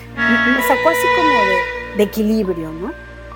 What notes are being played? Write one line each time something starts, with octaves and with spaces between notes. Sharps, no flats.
A#3 C#4 E5
A#4 B4 B5